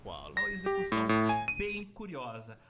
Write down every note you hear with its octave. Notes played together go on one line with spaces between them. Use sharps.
A#6
G4
A2
A2
G#5
D#7